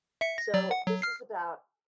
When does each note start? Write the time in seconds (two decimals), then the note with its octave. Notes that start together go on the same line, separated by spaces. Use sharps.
0.21 E5 C#7
0.38 A#6
0.54 F#3 D5
0.71 F#5
0.87 F#3
1.02 F6 C7